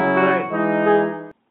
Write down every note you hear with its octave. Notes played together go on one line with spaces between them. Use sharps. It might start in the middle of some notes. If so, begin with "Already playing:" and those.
Already playing: C#3 F#3 C#4 E4
F#4
E3 G#3 D#4
G#4